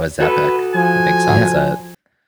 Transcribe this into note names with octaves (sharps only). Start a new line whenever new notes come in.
F#4 A4 B4
F3 G#5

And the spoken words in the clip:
was epic i think sansa